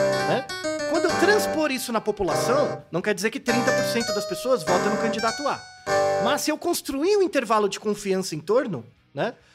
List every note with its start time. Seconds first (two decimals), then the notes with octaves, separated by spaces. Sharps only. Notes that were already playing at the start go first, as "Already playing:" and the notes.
Already playing: C2 C3 G3 D4
0.13 F#4
0.20 G4
0.49 F#4
0.64 D#4
0.79 D4
0.95 D#4
1.09 G2 F#3 A3 D4 G4
2.28 D2 C3 D#3
3.48 C3 G3 D4 A#4
3.67 D5
3.78 C5
4.00 F#5
4.08 D#5
4.67 D#2 D3 G3 C4
5.19 G5
5.28 F#5
5.87 G2 D3 G3 D4